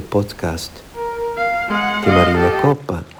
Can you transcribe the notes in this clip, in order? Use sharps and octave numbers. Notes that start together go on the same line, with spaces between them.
A#4
F5
G#3 F#5
D#5 F5
G4 A4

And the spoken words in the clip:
podcast di Marina Coppa,